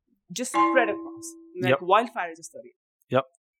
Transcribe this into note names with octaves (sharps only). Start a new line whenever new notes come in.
E4 D5 G#5 C6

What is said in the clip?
just spread across like wild fire जस्तरी